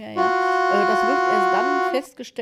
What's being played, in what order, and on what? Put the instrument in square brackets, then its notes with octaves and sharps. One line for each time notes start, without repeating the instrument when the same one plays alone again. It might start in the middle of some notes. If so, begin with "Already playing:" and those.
[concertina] F4 F#4